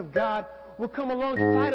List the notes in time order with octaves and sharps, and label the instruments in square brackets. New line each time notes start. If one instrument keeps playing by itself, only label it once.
[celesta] C#5 G#6
[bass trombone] G#2 [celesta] A#6